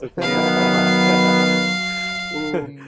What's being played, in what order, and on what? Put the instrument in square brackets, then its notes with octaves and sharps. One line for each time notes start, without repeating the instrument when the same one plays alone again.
[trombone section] D#3 B3 [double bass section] F#3 [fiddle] F5